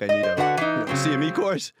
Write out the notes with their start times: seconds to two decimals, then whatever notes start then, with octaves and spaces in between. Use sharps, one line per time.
0.09 D#5
0.23 C5
0.37 D3 F#4 B4 C5 F#5
0.57 E3 D#4
0.87 C#3 F#3 C4